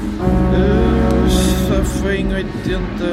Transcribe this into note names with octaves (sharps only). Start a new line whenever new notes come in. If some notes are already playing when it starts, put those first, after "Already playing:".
C2 F#3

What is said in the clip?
Uh, só foi em 80 e...